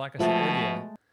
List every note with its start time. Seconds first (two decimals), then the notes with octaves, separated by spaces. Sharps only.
0.19 B2 F3 G#3 A3 E5 B5